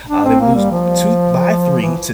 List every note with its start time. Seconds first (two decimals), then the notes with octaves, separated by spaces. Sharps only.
0.08 D4
0.24 C4
0.40 A#3
0.55 G3
0.71 F3
1.82 E3